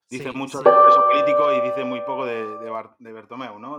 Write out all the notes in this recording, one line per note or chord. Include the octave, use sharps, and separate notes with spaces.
D5 G5 D6